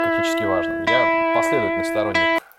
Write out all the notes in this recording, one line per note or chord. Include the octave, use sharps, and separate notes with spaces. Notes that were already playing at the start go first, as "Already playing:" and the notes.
Already playing: E4
E4
E4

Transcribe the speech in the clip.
критически важным? Я последовательный сторонник